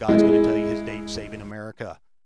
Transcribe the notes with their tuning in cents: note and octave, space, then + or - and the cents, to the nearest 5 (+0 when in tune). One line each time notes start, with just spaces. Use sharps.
G#3 +0 E4 +0 G#4 -15